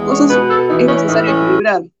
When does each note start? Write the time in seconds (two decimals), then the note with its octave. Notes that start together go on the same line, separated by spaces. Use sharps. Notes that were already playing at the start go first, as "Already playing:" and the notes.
Already playing: E2 G#3
0.10 C#5
0.29 B2 B4
0.49 A4
0.69 E3 D#4
0.87 C#4
1.07 A2 D#4
1.27 C#4